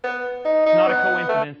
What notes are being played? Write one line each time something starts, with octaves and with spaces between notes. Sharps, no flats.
B3
D#4
D#4
B3
A3